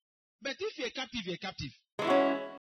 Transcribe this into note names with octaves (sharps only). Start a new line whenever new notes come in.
E3 G#3 C#4 E4 F#4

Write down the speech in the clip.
but if you're a captive, you're a captive.